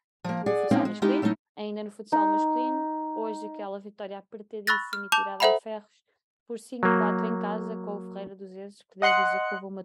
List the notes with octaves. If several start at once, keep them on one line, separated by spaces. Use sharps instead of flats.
F3 A#3
G#4 D5 F#5
A#3 C4 C#4 D#4 E4
G#3
G#3 B3 C#4 D#4 E4 G4
F#3 A3 C#4 D#4 E4
D#4
B5 C#6 E6 F#6 A6 A#6
F6
A5 D6 G6 F7
A4 C5 E5 F#5 A#5 B5
F#3 A#3
D#5 F#5 C6 F#6 C#7